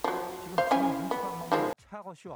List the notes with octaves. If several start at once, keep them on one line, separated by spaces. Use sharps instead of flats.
F3 F#3
C5 F5
C#4 E4 G#5
B3
D#3 F3 G#3